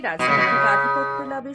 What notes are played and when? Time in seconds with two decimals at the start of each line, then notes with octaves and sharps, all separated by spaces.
0.19 B2
0.28 C#3
0.37 B2
0.46 C#3